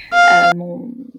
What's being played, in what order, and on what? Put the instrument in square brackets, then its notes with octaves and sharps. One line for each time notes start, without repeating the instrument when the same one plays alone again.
[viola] F5